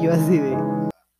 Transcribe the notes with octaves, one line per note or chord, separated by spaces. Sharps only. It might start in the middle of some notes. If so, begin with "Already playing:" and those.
Already playing: C#3 E3 G#3 D#4
C#3 E3 G#3 D#4